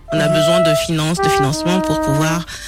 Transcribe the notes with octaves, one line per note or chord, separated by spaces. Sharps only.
E5
G4
D#4